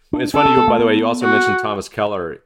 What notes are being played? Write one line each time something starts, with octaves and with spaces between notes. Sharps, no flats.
D4
C#4 A4
C#4
B3
A3
B3
F#4